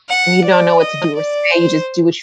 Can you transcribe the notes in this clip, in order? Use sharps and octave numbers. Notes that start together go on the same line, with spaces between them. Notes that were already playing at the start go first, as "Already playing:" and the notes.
F#5
D5
D#5
D5
C5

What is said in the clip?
When you don't know what to do or say, you just do what